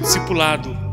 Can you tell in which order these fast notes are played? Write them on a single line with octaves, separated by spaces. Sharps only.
E4 G#4 A#4 F#4 F#5